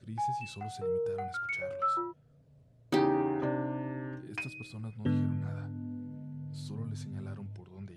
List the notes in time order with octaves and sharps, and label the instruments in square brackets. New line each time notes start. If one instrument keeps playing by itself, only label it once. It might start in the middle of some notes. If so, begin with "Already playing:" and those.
[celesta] G#5
E7
F#5
A#4
F#5
F6
C#7
C#5
E6
F4
[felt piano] E2 C#3 [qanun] D#4 G4
[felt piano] C3 D4
D#7
[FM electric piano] G#2 D3 B3